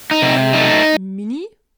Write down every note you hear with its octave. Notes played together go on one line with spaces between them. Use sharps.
D#4
C3
A3 D#4